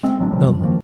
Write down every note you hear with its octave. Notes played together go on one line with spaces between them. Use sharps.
G#3 A3 C4
A1 F#3 B3 D4
B2 D3 F3 G3
F#2
G2 D#3 F3 A#3